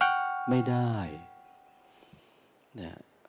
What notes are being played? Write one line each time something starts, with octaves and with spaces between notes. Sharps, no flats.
F#5 G5 C#6 F6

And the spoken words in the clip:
ไม่ได้นะ